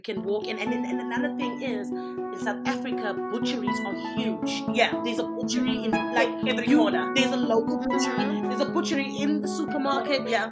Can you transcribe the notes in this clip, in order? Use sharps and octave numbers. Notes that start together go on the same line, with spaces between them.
A3
F#4
B3 A5
F#4
B3
D4 B5
B3
F#4
F#4
B3
B3
F#4
F#4
B3
A3 B5
E4
A5
A3
C#4
A3
E4
E4
A3
A3
E4 G#5
E4
A3
B3
F#4
B3
D4
B3
F#4 B5
A5
G#3 G#5
F#4
G#3
C#4
G#3
F#4
A3 F#5
E5
F#4
D5
A3
B4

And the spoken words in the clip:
can walk in, and and another thing is, in South Africa, butcheries are huge. Yeah, there's a butchery mm-hmm. in like every you, corner. There's a local butchery. Mm-hmm. There's a butchery in the supermarket. Yeah,